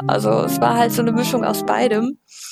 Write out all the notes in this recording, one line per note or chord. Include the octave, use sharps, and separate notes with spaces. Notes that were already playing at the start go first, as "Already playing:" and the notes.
Already playing: C#3 C#4 G4
G#3
E3
C#4 F4
C#3 E4
G#3 D#4
E3
G#3 D4
E4
G#3
E4
D#4 G4
B3
G#3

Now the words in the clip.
Also es war halt so eine Mischung aus beidem.